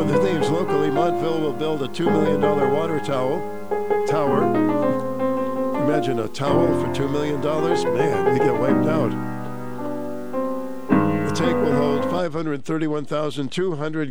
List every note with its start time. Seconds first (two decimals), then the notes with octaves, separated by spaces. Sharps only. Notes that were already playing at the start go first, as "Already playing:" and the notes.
Already playing: G#2 D#3 G3
0.13 B4
0.41 G#4
0.68 G4
0.96 F4
2.06 G#2 G3 G#4
2.25 B4
2.43 G#4
2.61 G#4
3.71 G#4
3.90 G#4
4.08 G#4
4.27 B2 G#3 G4
4.41 F4
4.54 D#4
4.69 D4
4.82 C4
5.00 C4
5.19 C4
5.37 C4
5.56 C4
5.74 D4
5.92 F4
6.47 F2 C3 F3 D4
7.58 G4
7.71 G#4
7.85 B4
7.99 G#4
8.13 G4
8.26 G#4
8.40 G#4
8.54 D4
8.68 B2 G3 D#4
9.78 D4
10.33 C4
10.89 G2 D#3 G#3
11.43 B3
11.71 B3
11.99 C4